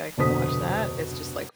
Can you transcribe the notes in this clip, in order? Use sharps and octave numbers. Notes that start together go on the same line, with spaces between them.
F1 D2 B2 C5 D#6 B6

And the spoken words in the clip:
I can watch that. It's just like